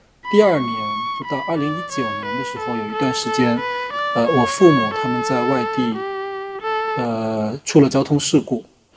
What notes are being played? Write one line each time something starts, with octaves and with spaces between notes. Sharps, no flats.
B5
C#6
B5
D5
C#5
B4
A4
A4
A4
B4
D5
C#5
C#5
A4
G4
A4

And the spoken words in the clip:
第二年，就到二零一九年的时候，有一段时间，呃，我父母他们在外地，呃，出了交通事故，